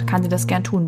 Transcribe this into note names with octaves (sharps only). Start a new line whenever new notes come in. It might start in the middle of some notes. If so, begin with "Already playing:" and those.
Already playing: A#2